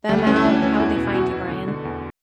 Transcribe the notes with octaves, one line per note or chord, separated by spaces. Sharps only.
D2 G3
A3
E3 C#4
E4
D2 D4
E3 C#4
E2 E4
B2
E2 F#4
B2
D3
D3
E2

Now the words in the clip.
them out, how would they find you, Brian?